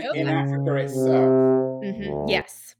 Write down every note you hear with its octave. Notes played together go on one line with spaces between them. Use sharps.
C#3
C3
D2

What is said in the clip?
in back, Africa itself. Mm-hmm, yes.